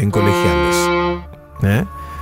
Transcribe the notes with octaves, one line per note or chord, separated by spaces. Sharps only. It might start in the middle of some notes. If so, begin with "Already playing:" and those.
F3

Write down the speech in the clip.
en colegiales. ¿Eh?